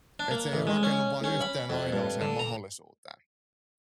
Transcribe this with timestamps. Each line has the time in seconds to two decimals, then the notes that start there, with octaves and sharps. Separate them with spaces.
0.20 D4
0.31 A#3
0.53 A1
0.67 G#3
0.83 C#4
1.24 C#4
1.41 B5
1.70 F2
1.93 G2
2.21 D3
2.39 A#5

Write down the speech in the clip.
Että se ei rakennu vain Kyllä. yhteen ainoaseen mahdollisuuteen.